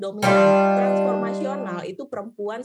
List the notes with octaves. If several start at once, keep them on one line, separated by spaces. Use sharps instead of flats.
G3 D4 D#4 F4